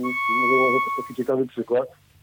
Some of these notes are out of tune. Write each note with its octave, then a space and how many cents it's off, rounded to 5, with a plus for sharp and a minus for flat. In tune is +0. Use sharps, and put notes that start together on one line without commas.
C#6 -5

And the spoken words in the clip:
może, może też taki ciekawy przykład,